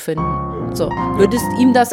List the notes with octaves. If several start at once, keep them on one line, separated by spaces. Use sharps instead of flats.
C#2 C#3 F3 C#6
C2 A#2 F3
A#5
C2 A#2 F3 C6
G2 F3 A#5